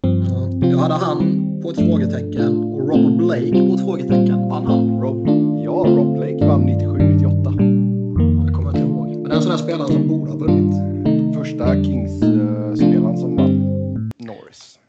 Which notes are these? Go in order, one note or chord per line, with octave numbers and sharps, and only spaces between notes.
G2 F3 C4
C3 F3 C4 F4
D#3 G3 C4
G2 F3 A3 D4
A2 A3 D4 F4
A#2 A3 C4 F4
C3 G3 C4 F4
A#2 G3 C4 F4
A2 A3 C4 F4
D#3 A3 D4 F4
D3 A3 C4 F4
G2 D#3 A3 D4 F4
G2 D#3 G3 D4
A#2 G3 D4
F2 D#3 A#3
D#3 A3 D4 F4
D#3 A#3 D4
D3 G3 A#3 D#4
G2 D#3 G3 D4 F4
C3 D#3 A3 D#4
F2 D3 G3 D4
A#2 A3 D#4
C3 F3 A3 D4 F4
G2 D3 G3 C4
A2